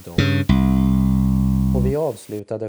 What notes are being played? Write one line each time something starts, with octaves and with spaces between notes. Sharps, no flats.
G2 C#3
C2